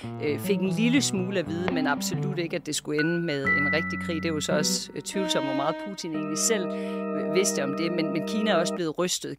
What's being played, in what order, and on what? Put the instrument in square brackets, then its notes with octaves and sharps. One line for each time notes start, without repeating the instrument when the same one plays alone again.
[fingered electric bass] A#2
A2
F#3
E3
B2
B2
G2
C4
G3
D3
[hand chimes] F#6
[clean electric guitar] F#2 [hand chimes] E6 B6
[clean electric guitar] F#3 G3 B3
[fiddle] D#4
[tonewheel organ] G3 D#4 A#4 D#5 E5